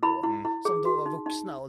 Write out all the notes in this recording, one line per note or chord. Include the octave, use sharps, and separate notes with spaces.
E4 B5
E4
E4
G#4
F#4
D#4
D#4